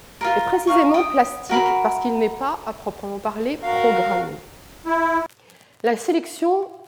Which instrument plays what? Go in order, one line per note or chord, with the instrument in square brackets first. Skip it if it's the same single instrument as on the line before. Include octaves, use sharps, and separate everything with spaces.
[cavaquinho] F4 G#4 A#4
A#4 F5 C#6
G5 D#6
F#4 A#4 B5
[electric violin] F#4 A#4 [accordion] F5
[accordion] E4